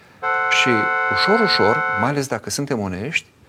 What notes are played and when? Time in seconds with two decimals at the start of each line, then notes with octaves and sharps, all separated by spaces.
0.23 A4 C5 F#5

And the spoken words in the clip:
Și ușor, ușor, mai ales dacă suntem onești